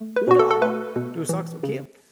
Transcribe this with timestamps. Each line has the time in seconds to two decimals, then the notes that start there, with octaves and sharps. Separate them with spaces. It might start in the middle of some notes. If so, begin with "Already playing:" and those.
Already playing: A3
0.16 B4
0.27 B2 F#4
0.39 A4
0.51 A4
0.62 A3 B4
0.96 B2
1.29 E3
1.63 C#3